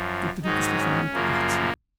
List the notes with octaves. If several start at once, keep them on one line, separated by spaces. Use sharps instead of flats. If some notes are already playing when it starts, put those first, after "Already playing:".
Already playing: F#2 F3
G#2 D#3 F#3 D#4
C#4
F#2 C#3 F3 A#3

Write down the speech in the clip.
του τρίτου στεφανιού του Ταχτσί.